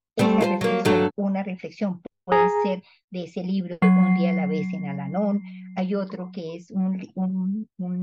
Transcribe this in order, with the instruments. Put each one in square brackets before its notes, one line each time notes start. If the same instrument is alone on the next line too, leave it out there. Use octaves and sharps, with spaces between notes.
[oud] G3 A3 C4
F4 B4 C5
F#3 A#3
G2 F#3 A3
[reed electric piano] G#4 A#5
[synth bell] F#3 C7